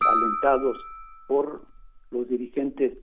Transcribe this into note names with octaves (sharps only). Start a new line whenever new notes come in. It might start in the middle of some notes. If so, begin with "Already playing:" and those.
D#6 E6 D7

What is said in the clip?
alentados por los dirigentes